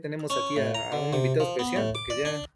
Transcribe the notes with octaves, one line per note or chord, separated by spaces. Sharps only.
C#4
A2
A#5
D3
C3
F3
B3
A2
D6
D5
D4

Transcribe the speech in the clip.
tenemos aquí a, a un invitado especial, porque ya, ya